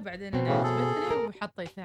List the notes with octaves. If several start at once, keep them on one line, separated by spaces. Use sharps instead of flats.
B2 C4
A2 C#3 E3
G#4 A4
A#4